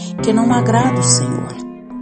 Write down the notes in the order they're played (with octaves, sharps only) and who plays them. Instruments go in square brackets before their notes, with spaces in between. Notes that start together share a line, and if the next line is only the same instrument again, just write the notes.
[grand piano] C3
B2
B2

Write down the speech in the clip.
que não agrada o Senhor.